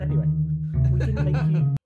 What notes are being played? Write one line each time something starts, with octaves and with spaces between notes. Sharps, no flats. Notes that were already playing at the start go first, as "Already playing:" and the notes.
Already playing: D#2 D3
D#3
D2 C3
D3
D#3
C#3